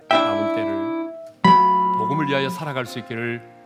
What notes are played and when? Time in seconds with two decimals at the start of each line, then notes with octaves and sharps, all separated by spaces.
0.11 D4 E4 E5 G5
1.44 F#3 A3 B5